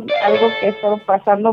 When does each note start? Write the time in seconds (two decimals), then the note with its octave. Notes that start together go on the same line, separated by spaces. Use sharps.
0.10 D5
0.16 F5
0.22 D#5
0.28 C#5
0.34 A4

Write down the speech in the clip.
algo que ha estado pasando.